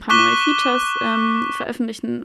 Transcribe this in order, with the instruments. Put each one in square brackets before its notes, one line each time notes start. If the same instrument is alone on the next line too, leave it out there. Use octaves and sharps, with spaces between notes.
[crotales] C#6 D6 F#6 B6 E7 G7